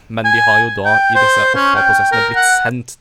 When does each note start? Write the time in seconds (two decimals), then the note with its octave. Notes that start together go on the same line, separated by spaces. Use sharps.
0.25 G#5
0.85 G5
1.15 C5
1.55 C#4
1.76 G5
2.12 A#4
2.35 F#5